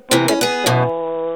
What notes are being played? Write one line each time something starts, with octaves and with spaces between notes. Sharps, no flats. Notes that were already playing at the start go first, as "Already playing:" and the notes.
C3 E3
C#4
B3 G#4
F#2 B2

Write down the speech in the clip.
πώς βλέπεις το,